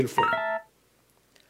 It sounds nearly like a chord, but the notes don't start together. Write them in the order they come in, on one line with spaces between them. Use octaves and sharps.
A#5 E6 F6 E5 A5